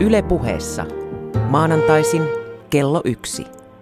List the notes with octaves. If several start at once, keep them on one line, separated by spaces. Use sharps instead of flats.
A#4